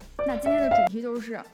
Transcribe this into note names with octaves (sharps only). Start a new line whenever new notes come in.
D5
E5
F5